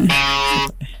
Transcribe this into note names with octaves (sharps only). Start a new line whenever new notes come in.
C#3